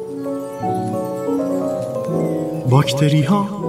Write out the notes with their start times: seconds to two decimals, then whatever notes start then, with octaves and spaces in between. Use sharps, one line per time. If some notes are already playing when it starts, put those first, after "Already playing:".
Already playing: A4
0.08 C#4
0.26 A4 C#5
0.42 A4
0.59 A2
0.77 A2
0.93 A4 C#5
1.11 A4
1.27 C#4 A#4
1.39 C5
1.44 F#3
1.50 C#5
1.61 C4 D#5
1.79 A#2
1.96 A3 C5
2.13 D#3
2.29 D#3
2.46 D#3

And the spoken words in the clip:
باکتری ها